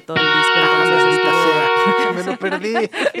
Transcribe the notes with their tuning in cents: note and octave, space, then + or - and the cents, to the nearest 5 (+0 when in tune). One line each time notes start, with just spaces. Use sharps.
F#4 +0 A#4 +0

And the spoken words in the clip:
todo el disco, entonces ah, estuvo... sea. Me lo perdí.